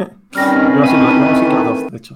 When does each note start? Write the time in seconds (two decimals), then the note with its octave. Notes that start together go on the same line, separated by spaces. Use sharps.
0.35 D#3 G3 C4 C#4 B4 F6 A#6
0.84 D#3 E3 A3 D#7